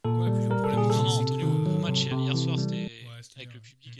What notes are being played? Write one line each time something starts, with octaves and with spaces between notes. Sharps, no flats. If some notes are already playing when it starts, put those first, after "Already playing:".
A#2 A4
G3
G3 A#4
A4
A#2 G#4
A4
C3
C3
D#3
F#3
C3
C3
E3
G3